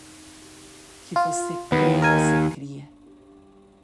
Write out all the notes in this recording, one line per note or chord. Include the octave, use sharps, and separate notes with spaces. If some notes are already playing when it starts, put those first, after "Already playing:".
F4
D#2 B3
A#4 G#5